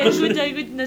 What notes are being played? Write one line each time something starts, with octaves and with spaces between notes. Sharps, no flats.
F3 G#3 A3 C#4 D#4 F#4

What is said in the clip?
escucha, escucha, no